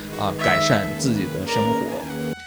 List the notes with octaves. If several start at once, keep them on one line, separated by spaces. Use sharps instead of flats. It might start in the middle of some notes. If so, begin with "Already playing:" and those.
Already playing: D#3 G#3 D#4 G#4 B4
E5
D#3 A#3 C#4 G#4 B4
A#4